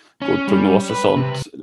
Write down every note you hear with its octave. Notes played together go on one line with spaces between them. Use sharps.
C#4
G3
B4
C3